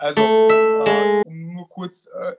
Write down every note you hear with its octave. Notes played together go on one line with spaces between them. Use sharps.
A3
E5
G#3